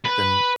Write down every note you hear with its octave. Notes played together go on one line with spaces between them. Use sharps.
B4